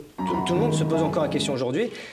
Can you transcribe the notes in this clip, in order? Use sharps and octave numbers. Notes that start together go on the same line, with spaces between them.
F#2 A#5
B5
F#5 A#5
D#3 G#3
F#2 E5 G#5
C#3 G#3